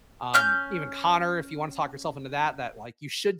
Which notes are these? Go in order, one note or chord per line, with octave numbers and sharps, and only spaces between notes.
C#4 F6 G6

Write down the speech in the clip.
Um, even Conner, if you want to talk yourself into that, that like you should